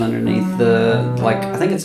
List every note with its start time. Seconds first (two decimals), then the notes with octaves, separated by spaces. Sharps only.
0.24 F#3
0.83 B2
1.20 G3